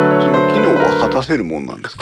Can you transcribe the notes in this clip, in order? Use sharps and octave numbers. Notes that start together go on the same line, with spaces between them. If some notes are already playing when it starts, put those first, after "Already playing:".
Already playing: D3 F#3 A3 B4
C#5
C5
B4
B4
A#4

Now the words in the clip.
その機能は果たせるもんなんですか？